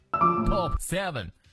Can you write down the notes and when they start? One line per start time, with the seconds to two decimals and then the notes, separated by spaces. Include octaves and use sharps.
0.14 E6
0.21 F3 D6
0.37 A1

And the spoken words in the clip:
？Top seven，